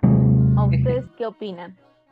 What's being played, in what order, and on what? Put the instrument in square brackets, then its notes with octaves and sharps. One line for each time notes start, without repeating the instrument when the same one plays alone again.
[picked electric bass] D#2 C3 F#3 G#3